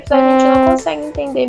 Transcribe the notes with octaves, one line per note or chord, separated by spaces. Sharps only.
C4